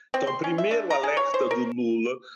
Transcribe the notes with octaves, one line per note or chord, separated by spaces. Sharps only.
C4
C6
C#4
E5
D4
A#5
G#4
C#5
C5
A#4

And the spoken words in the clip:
Então, primeiro alerta do Lula